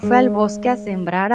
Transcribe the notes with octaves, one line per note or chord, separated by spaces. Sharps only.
G#3